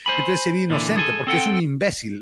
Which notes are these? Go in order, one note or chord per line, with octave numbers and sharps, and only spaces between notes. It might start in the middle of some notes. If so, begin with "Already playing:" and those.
C5 G#5 B5
A#2 D3 E3
G#4 A4 G#5
C4 A4 F#5 G5